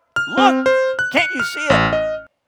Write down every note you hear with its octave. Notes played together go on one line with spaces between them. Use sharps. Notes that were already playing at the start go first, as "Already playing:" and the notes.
F6
C4
C5
F#6
C#7
F6
A1
D#5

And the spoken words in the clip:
look, can't you see it?